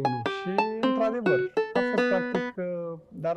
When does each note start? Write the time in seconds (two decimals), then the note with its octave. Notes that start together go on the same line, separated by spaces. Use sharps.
0.05 G#5
0.26 G4
0.58 A5
0.83 C4
1.26 F#4
1.57 A4
1.75 B3
1.98 B3
2.35 B3